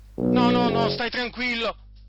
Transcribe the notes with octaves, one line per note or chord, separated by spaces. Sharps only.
B1
F#1